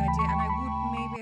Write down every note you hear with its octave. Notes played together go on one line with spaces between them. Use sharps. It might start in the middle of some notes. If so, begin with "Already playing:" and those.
Already playing: D2 C#3 E3 A3 G5 A5
B5
C#6
B5
C#6
B5
C#6